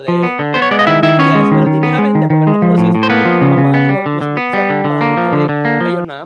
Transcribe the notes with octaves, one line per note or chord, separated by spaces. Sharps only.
F3
B3
D3
B3 C5
C#5
G#3 D5
D#5
D#3 E4 E5
D#3 E4 E5
B3 C#4 C#5
G#3
D#3
D#3
B3
G#3
D#3
D#3
G#3
F3
A2
A2
C5
A#3 B3 B4
F3
C#3
C#3
B3
G3
D3
D3
B3
G3
D3
D3
A#3
F3
D3
D3
A#3
F3